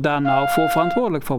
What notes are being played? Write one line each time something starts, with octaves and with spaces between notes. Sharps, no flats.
F5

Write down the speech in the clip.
daar nou voor verantwoordelijk voor